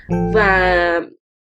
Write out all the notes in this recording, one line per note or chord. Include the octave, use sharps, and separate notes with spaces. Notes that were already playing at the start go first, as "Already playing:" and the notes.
A1 F3 A4 G5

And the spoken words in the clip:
Và